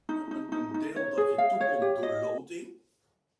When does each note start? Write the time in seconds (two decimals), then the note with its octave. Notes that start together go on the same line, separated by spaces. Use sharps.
0.09 D#4
0.31 D#4
0.52 D#4
0.74 D#4
0.96 C#5
1.18 G#4
1.38 F5
1.61 C#5
1.82 G4
2.03 D#5